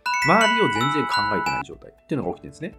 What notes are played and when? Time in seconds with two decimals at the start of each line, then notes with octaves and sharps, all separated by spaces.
0.06 B5 F#6 E7
0.14 C#7
0.22 B6 E7
0.41 B5 F#6 C#7 F#7
0.76 G#5
0.81 E6
1.12 B5 F#6
1.46 G#5 E7